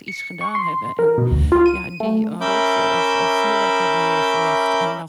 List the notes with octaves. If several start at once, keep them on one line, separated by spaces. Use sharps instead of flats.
C#7
C#6
C6
A#4
B2
D2
F4
D#7
A3
C#4 A#4 E5 B5 D6 G6